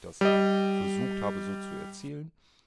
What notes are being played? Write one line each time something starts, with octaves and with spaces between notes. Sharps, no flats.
G3 D#5